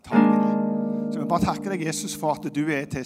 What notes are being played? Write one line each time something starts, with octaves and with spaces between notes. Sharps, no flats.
D#3 G#3 A#3 D4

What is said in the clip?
tak i det. Så vi bare takker deg, Jesus, for at du er til